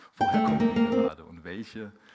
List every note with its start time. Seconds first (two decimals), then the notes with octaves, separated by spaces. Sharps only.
0.21 G5
0.34 A3
0.48 D2
0.60 A#3
0.76 A#3
0.92 C4